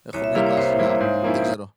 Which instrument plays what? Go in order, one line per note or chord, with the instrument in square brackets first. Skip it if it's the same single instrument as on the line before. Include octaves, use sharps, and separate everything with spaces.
[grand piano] C2 [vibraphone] C#5
[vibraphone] E5
[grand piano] C3 G3 A#3 E4 [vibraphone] F5
[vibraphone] C#5
[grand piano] C2 [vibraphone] C5
[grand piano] C3 G3 A#3 E4
G#2
F3 A#3 C#4 E4